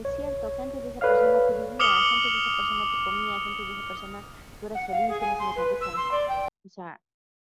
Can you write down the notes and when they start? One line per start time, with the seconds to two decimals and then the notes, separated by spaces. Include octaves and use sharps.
0.05 B1 C#5
1.01 A4 B4 C#5 D5 F5 F6
1.80 D6 D#6 F6 C#7 F7 G7
4.75 F#5
4.91 F5
5.08 G#4
5.21 G#5
5.39 C6
5.56 B4
5.81 E6
5.97 C6
6.11 D5
6.28 G5